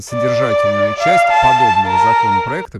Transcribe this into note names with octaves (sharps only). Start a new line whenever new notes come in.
D5
F5
A5
A#4